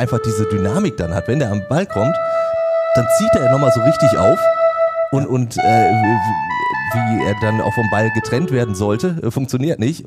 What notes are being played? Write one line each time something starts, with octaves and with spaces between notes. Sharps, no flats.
A4
D5
E5
F#5
A5
B5
A5
E5
F#5
B5
A5
A4
F#4